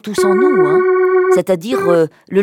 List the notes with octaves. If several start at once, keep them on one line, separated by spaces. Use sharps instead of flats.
F#4
G4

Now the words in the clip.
tous en nous, hein, c'est-à-dire le